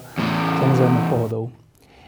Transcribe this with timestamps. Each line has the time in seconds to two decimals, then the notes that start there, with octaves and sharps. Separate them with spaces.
0.18 E2 A2